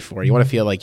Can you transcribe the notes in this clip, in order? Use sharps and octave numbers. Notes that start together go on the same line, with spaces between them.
C3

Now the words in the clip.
for it. You want to feel like